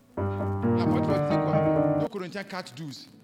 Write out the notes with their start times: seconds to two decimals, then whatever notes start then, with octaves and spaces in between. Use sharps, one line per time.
0.17 G2 G3
0.40 G2 G3
0.63 A#2 A#3
0.85 D#3 D#4
0.99 D#4
1.08 D3 D4
1.30 D#3 D#4
1.53 D#3 D#4
1.65 D#4
1.76 D3 D4